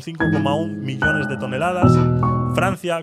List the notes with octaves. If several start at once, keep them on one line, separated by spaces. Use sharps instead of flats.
G#2 E3 G#6
F#6
E2 B2 E6
C#6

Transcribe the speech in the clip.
5,1 millones de toneladas, Francia